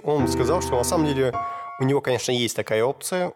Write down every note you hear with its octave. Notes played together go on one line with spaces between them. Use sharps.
E2 C3
F5 C#6